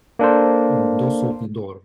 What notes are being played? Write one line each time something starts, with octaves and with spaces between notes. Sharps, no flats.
A#3 D4 A4 C5